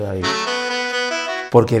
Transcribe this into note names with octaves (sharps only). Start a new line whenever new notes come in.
C#3 F#3 A3
B3
B3
B3
E4
F#4